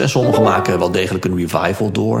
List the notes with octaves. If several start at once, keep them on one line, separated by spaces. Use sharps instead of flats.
D4
A4
F#4